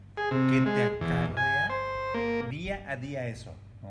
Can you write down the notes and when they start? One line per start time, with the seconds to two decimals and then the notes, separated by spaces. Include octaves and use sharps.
0.17 G#4
0.31 C3
0.66 G#3
1.01 E2
1.37 G#5
1.70 C5
2.14 A#3